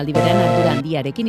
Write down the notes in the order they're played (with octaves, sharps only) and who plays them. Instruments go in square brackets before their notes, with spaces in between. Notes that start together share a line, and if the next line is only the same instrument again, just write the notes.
[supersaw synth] A#2 E5 [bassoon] F3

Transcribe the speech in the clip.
aldi berean ardura handiarekin